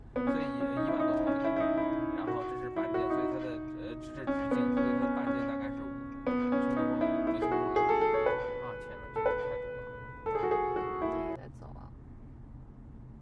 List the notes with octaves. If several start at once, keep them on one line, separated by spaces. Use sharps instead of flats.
B3
C#4
C#4
D#4
E4
D#4
C#4
E4
E4
D#4
E4
F#4
E4
F#4
D#4
C#4
B3
C#4
C#4
C#4
B3
C#4
D#4
E4
E4
G#4
F#4
G#4
A4
A4
C#5
B4
A4
B4
A4
G#4
F#4
G#4
F#4
E4